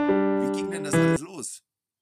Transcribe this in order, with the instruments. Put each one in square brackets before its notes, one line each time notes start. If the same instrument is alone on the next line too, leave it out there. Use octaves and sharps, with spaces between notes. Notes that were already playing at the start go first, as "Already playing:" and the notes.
Already playing: [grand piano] D4
G3
E3